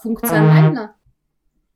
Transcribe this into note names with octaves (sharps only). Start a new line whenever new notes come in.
A#3
E3
D#3